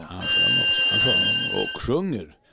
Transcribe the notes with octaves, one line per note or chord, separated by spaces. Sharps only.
G6 F7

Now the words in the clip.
Han sjöng också. Han sjöng och sjunger.